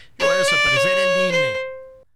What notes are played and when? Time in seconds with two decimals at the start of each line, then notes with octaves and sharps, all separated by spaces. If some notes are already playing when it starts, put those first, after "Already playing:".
0.20 C#5
0.48 D5
0.76 C#5
1.31 C5